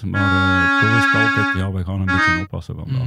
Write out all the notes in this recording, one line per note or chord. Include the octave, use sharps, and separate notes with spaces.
C#4
C#4
D#4